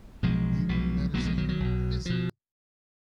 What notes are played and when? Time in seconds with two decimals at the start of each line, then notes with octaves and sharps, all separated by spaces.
0.23 B1 B2 F3 G#3
0.69 B1 B2
1.14 B1 B2 F#3 A#3
1.26 F3 G#3
1.38 D#3 F#3
1.49 D#3 F#3
1.60 B1 B2
2.06 B2 F3